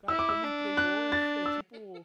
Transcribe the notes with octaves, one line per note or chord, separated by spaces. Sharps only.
E4 E6
D6
E6
D4
F#6
A6
E6